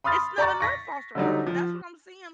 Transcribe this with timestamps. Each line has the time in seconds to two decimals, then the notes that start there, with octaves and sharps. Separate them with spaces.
0.04 B5 C6 D#6 F6 A6
0.38 D5 A#5 C#6 A6
0.60 C#6 A#6 B6
1.15 D3 F#3 G3 D#4
1.47 F3